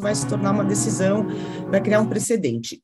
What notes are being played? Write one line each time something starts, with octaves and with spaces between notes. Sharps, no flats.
B2
C#3
B2
C#3
C#3
D#3
B2
A#2
C#3
D#3
F#3
G#3
F#3
F#3
B2
A#2
B2
C#3